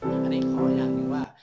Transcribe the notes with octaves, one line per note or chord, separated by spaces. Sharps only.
C3 E3 G3 C4 A4
C3 E3 G3 C4